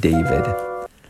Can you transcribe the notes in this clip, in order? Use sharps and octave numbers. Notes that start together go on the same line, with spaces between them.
F5
F#4
B4
D5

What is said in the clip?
David.